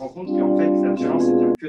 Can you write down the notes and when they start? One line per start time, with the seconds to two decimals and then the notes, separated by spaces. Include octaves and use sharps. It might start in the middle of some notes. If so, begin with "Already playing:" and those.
0.25 G3 C4 D4 F4
0.96 B2 G#3 C4 D4 F4
1.20 G#4